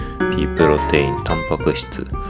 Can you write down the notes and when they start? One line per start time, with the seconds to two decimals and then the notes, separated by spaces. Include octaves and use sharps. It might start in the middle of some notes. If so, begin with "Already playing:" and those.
0.20 F#3 D6 F#6 G#6
0.57 G4 D5 A5 C#6 A6 A#6
0.78 C#3 E4 A#5